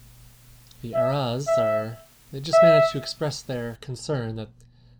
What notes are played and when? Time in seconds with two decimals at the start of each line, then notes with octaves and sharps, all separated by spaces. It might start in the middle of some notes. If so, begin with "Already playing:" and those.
0.94 E5
1.47 E5
2.53 E5